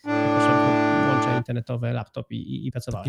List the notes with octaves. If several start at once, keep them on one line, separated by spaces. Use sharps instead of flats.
A2 D4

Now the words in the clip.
ja potrzebowałem tylko łącze internetowe, laptop i, i, i pracowałem.